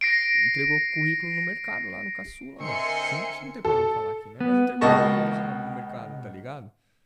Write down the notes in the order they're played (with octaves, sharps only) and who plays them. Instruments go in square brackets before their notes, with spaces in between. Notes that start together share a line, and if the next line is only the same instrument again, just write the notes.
[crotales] A#6 C7 D7
[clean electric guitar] D3 [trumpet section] C4 D#5 C6 [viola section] A#4 E5 [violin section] G#5 C#7
[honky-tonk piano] A4
[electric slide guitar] B3
[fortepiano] C#2 B2 A#3 D#5 A5 C#6